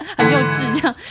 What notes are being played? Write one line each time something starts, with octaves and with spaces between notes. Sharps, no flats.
G#2 D3 E3 F#5 B6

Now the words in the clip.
很幼稚。这样